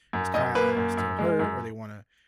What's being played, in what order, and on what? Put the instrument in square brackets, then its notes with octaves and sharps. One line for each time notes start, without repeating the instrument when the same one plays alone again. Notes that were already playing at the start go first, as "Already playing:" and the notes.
[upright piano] F#2
F#2 D#5
A#3 B4
F#2
F#2
G#3
F#2